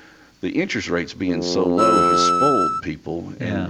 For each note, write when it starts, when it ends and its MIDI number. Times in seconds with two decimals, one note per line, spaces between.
1.26 2.52 41
1.78 2.78 88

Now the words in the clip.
the interest rates being so low has spoiled people, and, Yeah.